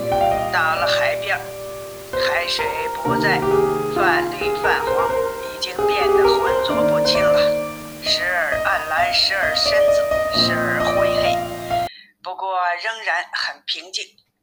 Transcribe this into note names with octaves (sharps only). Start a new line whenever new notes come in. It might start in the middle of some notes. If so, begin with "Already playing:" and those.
Already playing: A#2 G3 C4 D5
G5
F5
D#5
D5
C5
A#4
C3 D#3 A#3 A#4
G4
G#4
F4
G#4
A#4
C5
A#4
C5
G#4
G4
G#4
G4
A#4
C5
D#3 A#3 D5
C5
D5
D#5
D#5
F5
D#5
D5
D#5
D#5
A#2 F3 C4 D#5
D#5
D5
D#5
D#5
F5
F5